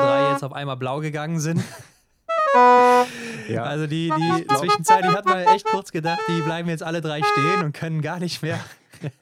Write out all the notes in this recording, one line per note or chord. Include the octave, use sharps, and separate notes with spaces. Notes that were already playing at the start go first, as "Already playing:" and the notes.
Already playing: C#4 C#5
E5
D#5
C#5
B3 B4
D#4 D#5
G#5
F#4 F#5
G#4 G#5
G#4 G#5
A4 A5
F#5
G#4 G#5
F#4 F#5
A4 A5
A4 A5
G#5
A4 A5
G#4 G#5